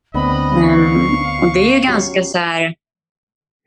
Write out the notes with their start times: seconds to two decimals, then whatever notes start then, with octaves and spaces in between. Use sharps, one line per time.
0.14 D2 B3 C4 D4 D#5 B5
0.64 F5 C#6
1.87 F#3 C#4 G4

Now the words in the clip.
Um, och det är ju ganska så här